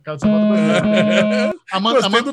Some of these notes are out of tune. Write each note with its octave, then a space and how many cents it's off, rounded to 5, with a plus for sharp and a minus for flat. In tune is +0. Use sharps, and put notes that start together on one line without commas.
G#3 +30
G#3 +30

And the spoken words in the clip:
Cara de sapato brasileiro. Perdeu. Amanda, Gostei Amanda...